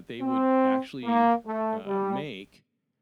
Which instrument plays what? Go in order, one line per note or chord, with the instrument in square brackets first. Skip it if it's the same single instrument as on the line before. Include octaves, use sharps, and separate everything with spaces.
[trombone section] C4
A#3
A3
G3